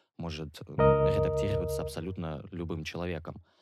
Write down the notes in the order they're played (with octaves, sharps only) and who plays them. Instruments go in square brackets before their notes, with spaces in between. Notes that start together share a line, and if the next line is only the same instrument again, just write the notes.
[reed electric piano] C#2 A#4 D#5